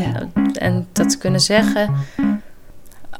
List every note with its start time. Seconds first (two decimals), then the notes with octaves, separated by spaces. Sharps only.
0.06 A#2
0.36 G#3 C#4
0.66 A#2
0.97 G#3 C#4
1.28 C#3
1.58 G#3 C#4
1.89 C#3
2.19 G#3 C#4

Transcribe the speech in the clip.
Ja. En dat kunnen zeggen.